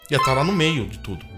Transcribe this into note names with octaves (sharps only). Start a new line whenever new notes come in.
C6 E6 A6 C#7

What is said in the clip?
Ia estar lá no meio de tudo.